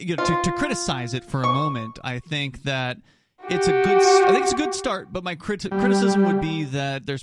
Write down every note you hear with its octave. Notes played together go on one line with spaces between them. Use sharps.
F4
C#6
F#4 G4
G3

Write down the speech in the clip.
you know, to, to criticize it for a moment, I think that it's a good. s- I think it's a good start, but my crit- criticism would be that there's